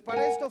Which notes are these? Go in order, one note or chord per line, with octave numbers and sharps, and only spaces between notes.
A#4 F#5 G#5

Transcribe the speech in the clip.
para esto